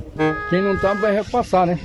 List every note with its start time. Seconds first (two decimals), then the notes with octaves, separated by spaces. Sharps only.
0.19 D#3 G#4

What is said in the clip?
Quem não está vai repassar, né?